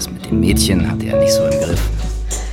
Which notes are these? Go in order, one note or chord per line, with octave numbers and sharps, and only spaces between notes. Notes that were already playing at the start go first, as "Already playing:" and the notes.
E2 B2 A3 E4
C#5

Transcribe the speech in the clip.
Mädchen hatte er nicht so im Griff.